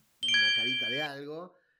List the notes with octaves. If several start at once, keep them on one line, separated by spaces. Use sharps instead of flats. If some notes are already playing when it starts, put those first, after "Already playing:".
G7
D7
G#6